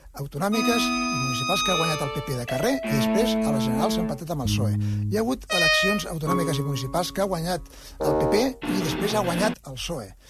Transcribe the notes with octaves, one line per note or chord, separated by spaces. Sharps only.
B3 E4 D#6
A4 D5
E5
A2
G#2
D#5
C#3 C#6
D#2
A#2 C#3 A3 A#3 D4 F#4
F2 E3 D#4 G4 A4
E3 G#3 G4
B2
D4 C5
F3 A3 B3 E4 G4 B4